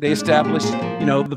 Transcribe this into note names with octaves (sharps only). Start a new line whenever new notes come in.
G#3 D#4
D4
A#2
F4
G#3 G4
A#2 G#4
C5
F3 A#4
G#3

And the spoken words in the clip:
they established, you know, the